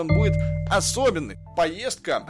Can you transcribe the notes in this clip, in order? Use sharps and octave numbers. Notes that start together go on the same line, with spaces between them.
G#1 F#2 D#3 D5 C7